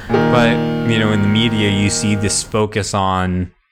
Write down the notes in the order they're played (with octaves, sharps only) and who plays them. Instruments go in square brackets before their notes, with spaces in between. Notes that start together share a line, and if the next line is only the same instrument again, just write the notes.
[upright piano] A#2 D#3